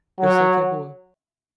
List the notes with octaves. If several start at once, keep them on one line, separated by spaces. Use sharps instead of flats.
F#3